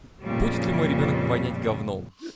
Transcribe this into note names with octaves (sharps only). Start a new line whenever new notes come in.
F2 A#2 C#3 G3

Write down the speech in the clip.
Будет ли мой ребенок вонять говном?